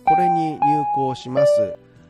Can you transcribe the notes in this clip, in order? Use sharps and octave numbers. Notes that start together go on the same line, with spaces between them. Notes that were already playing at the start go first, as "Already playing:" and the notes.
G5
G#5
D5